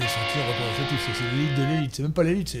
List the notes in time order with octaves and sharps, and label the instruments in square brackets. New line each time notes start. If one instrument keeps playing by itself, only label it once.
[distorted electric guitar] F4 C#5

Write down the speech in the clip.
échantillon représentatif. C'est l'élite de l'élite. C'est même pas l'élite, c'est